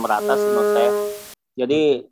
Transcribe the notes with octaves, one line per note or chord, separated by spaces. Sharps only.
G#3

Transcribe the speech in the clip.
merata sih menurut saya. Jadi